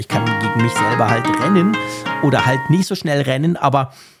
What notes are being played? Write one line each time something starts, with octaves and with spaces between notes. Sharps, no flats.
D#3 A#3 C#4
A#4
A#4
C5
D#3 G#3 C4 D#4 A#4
G#4
G4
D#4
A#2 G#3 C#4 G#4
C5
C#3 G#3 C#4 A#4
A#4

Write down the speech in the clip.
ich kann gegen mich selber halt rennen oder halt nicht so schnell rennen, aber